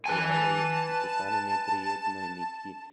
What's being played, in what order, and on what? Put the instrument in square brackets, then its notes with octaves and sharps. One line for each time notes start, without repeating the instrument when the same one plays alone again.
[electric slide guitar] B4 G#5 [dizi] A5